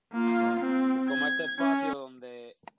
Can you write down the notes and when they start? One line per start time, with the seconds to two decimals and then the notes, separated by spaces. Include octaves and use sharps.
0.12 A#3 F4
0.60 C4
1.09 G#6
1.58 C#4